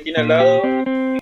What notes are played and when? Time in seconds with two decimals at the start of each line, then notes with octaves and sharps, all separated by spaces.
0.17 A#2
0.40 G4
0.64 C4
0.86 C4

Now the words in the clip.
tiene al lado y,